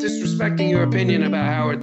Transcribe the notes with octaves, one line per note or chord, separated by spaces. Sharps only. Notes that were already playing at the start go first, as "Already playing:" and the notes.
Already playing: D4
A3
E3
E3
D4
B2
A#3
G3
D4
B2
A#3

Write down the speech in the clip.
disrespecting your opinion about Howard